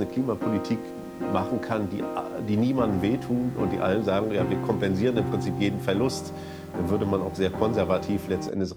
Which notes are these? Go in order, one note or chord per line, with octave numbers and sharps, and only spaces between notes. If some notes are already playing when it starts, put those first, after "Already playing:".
Already playing: F3 C4 D#4 A#4 D#5
F3 C4 D#4 A#4 D#5
F3 C4 D#4 A#4 D#5
F3 C4 D#4 A#4 D#5
C2 C3 F3 C4
C2 C3 F3 C4
C2 C3 F3 C4
C2 C3 F3 C4
F2 D#3 G3
F2 D#3 G3
F2 D#3 G3
D#3 G3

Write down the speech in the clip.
eine Klimapolitik machen kann, die, die niemandem wehtut und die allen sagen, ja, wir kompensieren im Prinzip jeden Verlust dann würde man auch sehr konservativ letztendlich